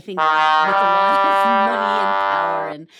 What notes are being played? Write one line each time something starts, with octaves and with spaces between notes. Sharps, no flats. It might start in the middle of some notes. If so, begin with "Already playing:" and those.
D#3
G3
G2